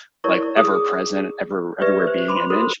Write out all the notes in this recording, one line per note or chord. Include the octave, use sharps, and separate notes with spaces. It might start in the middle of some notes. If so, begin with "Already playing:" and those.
E4 A#4 C#5 D5 C#6
G#4 D#6
G4 B4 D5 E5
C5
B5 C6 D6
F#4 A4 A#4 C5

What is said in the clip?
like ever present, ever everywhere being image.